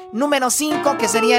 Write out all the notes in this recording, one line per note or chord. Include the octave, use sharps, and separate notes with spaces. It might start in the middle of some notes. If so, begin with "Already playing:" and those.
Already playing: F#4
A#2 G3 F4
E4
A#4
A4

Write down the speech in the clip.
Número cinco, que sería